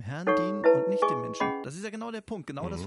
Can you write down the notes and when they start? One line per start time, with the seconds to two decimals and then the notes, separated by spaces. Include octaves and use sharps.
0.27 D#4 A4 C#5 F#5 C#6
0.64 E4 B4 E5 A5
1.02 G#4 D#5 G#5 C#6
1.40 C#4 G#4 D#5 F#5 B5